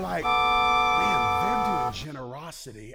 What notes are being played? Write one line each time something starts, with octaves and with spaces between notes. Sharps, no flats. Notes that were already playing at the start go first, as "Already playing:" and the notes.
B3 A4 D6